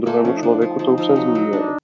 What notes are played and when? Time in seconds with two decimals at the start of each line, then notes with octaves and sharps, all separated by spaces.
0.06 A3 A#3
0.24 F3 C#4
0.37 D#4
0.42 F3 D4
0.61 F3 D#4
0.79 F3
0.98 F3
1.16 F#3
1.35 F#3
1.53 D4